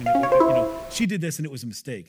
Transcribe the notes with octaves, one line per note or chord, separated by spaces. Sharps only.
F5
C#4
C#5
C5
E4